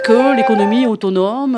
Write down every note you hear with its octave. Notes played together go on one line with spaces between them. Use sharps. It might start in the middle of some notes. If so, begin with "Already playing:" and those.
Already playing: C5
A5
G5
G5
D5 A5